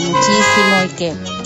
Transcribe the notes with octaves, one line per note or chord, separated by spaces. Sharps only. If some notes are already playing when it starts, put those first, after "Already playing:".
C5 B5
G#4